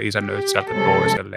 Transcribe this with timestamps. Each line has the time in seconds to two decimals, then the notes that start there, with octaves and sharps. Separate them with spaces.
0.17 G4
0.72 C3 F3 G#3 C#4 A4